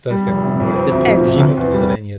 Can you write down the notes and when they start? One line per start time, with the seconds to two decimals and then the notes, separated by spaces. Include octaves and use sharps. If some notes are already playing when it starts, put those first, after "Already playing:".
0.10 G3
0.26 F1
0.44 C3
0.60 F2
0.76 C4
0.91 D2
1.08 F3
1.24 C3
1.41 C4
1.57 E2
1.73 G3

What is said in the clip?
Тоест, както сме говорили, сте Е, приложимо това. прозрение.